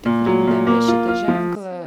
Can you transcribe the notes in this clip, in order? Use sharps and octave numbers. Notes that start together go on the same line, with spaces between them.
A#2
F#3
A#2
A#3
F4
F4
F3